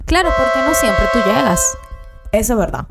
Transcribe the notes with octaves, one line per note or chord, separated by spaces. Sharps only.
C5 C#5 E5